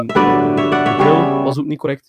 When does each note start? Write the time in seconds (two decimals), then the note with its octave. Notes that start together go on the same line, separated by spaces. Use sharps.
0.09 E5
0.15 G2 D3 F#3 B3 B4 D5
0.57 C#5 E5
0.72 D5 F#5
0.86 C#5 E5
0.98 C#3 G3 B3 C#5 E5